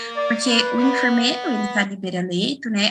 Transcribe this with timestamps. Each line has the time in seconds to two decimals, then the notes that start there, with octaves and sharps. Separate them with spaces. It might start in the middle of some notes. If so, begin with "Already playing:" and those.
Already playing: A#3
0.16 D5
0.47 B4
0.78 B3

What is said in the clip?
Porque o enfermeiro, ele está libera-leito, né?